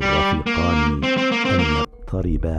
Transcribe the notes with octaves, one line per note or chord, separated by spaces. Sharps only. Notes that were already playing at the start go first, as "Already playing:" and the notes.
Already playing: G3
A#3
C4
C4
A#3
C4
A#3